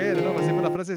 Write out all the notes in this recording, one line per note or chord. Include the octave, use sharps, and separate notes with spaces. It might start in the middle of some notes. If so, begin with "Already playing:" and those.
Already playing: C#3 F4
F3 G#3
D#3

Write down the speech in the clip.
era, ¿no? Siempre la frase,